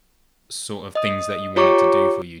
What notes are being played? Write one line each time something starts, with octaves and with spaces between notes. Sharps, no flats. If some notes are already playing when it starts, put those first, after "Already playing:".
D#5 D#6
F4 G4 C#5 A#5 C#6 D6